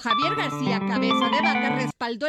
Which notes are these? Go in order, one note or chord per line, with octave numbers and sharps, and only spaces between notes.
D6
D3 E6
D3
D3
G3
G3
C4
A3 D6
C6
A3
B5
A3 G5
B3 F#5
D3